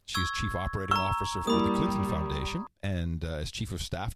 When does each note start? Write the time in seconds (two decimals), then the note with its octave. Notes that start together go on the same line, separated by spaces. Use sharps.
0.14 C#6 E6 G#6
0.91 A#5 C#6 E6
1.47 G3 A#3 E4 B5 D#6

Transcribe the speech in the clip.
She is chief operating officer for the Clinton Foundation and uh, is chief of staff